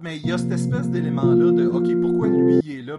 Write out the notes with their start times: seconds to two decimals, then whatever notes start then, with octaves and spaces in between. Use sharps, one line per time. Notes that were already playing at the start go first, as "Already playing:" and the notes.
0.24 C3 F3 A#3
0.73 C3 F3 A#3
1.22 F3 A#3 F4
1.72 F3 A#3 F4
2.21 C3 G3 C4 F4 A4